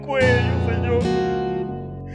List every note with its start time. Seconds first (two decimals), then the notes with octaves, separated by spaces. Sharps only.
0.21 F2 A#2 B3 D5 A5
1.01 F3 A#3 F4 F#4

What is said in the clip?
cuello, Señor.